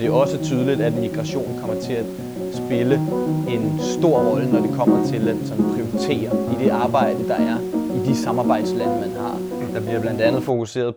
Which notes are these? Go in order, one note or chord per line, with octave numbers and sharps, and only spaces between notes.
D#3
F#3 C#4
D#3
F#3 C#4
D#3
F#3 C#4
D#3
F#3 C#4
B2
F#3 C#4
B2
F#3 C#4
B2
F#3 C#4
B2
F#3 C#4
D#3
F#3 B3
D#3
F#3 B3
D#3
F#3 B3
D#3
F#3 B3
C#3
F3 G#3 D#4 F#4
C#3
F3 G#3 D#4 F#4
C#3
F3 G#3 D#4 F#4
C#3
F3 G#3 D#4 F#4
A#2
G#3 C#4 F#4
A#2
G#3 C#4 F#4
A#2
G#3 C#4 F#4
A#2
G#3 C#4 F#4
F#3
A#3 D#4
F#3
A#3 D#4
F#3
A#3 D#4
F#3
A#3 D#4
F#3
B3
F4
F#3
B3 F4
F#3
B3 F4
F#3
B3 F4
B2
F#3 B3 D#4 F#4